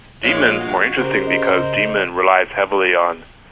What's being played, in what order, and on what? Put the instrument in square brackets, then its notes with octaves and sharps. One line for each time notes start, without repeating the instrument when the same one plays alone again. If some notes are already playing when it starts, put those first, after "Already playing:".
[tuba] A#1 [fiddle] G#3 F5 [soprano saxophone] C#5 [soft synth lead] F#6
[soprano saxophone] F#4
[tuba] C#3 [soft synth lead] G4 [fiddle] A#4 [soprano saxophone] C5
[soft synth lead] D#5